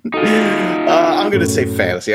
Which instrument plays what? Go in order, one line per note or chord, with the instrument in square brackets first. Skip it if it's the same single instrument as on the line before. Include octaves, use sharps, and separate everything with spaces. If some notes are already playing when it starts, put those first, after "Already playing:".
[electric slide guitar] D#4 F4 [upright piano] F#4 A4
[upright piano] F#2 A2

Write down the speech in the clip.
uh, I'm going to say fantasy.